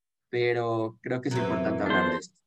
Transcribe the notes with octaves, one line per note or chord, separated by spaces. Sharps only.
F#2 C3 E3
E2 D4 C5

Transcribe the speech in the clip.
pero creo que es importante hablar de esto.